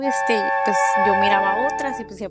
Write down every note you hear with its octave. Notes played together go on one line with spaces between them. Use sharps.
C#5 G5 A5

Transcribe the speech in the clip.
este, pues yo miraba otras y pues decía,